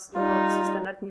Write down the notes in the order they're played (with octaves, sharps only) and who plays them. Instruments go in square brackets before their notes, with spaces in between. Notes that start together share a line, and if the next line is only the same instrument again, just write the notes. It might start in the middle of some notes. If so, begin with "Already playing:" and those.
[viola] G3 D#4 [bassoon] F4